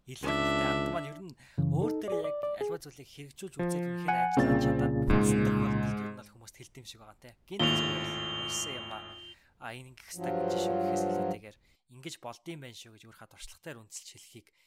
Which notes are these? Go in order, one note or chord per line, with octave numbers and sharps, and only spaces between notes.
C#2 D4 E5
F#2 C#3 E3
D#4 A4
G#4 D5
D5
D5
G#4
F3
F#5 G#5
C2 A#2 C#3 C4 A6
G#2 G#3
G#1 D#2 A2 F4 F7 G7
G2 F3 F#3